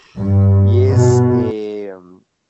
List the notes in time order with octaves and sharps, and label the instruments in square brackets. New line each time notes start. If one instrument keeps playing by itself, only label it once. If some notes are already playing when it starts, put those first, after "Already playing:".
[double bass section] G2
B2